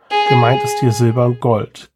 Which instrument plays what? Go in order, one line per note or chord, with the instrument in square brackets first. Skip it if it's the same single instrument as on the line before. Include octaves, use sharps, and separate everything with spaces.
[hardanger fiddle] G#4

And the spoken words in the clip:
Gemeint ist hier Silber und Gold.